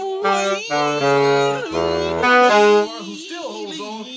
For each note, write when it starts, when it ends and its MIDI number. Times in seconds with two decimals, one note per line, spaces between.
0.23 0.52 55
0.70 0.96 50
1.00 1.54 49
1.72 2.20 40
2.22 2.47 59
2.49 2.79 56